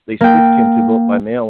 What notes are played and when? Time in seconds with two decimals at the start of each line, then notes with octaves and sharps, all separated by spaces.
0.21 A#3 G5